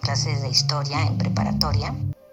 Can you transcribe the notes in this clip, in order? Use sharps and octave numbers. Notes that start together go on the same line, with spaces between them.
A#2 D3 E3 G3
C#3
G#2 C#4
A2 D#3 F#3 B3
C2 D3 G#3
G2 C#3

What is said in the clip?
clases de historia en preparatoria